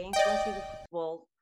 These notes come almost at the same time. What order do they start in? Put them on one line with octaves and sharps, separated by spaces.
G5 D#5 D5